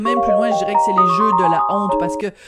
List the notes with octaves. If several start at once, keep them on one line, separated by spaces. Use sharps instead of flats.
G4 A#4 C#5 C#6
F5
D#5
G5
A#5
G4 C#5 D#6
C#6
C6
A#5
G#5
D#6
C6
D#4 G#4 C#5 A#5